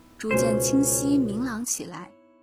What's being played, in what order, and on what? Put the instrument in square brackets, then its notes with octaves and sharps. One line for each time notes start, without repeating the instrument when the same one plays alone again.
[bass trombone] C#2 [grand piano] B2 G#3 [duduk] C#4 [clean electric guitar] C5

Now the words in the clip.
逐渐清晰明朗起来，